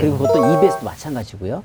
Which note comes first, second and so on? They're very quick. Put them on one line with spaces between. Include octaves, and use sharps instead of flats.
E5 A#4 C#5 C#6 G5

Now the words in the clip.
그리고 그것도 EBS도 마찬가지고요.